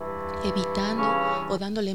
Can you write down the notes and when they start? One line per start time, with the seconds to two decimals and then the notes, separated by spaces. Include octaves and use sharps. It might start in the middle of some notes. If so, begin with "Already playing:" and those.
Already playing: G2 E3
0.97 C#3 C#4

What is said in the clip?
evitando o dándole